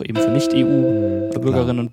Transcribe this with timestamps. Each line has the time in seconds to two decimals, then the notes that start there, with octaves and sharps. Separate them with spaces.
0.15 E4 C5